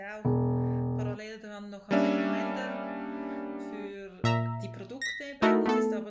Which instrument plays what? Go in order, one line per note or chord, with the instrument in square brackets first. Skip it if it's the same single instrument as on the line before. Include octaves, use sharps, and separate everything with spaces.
[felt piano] E1
[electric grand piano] G3 A#3 C#4 D4 E5
[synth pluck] A#2 E5 A#5
A#6 B6
A3 D#4 E4 F#4 A4 A#4
A3 B3 A4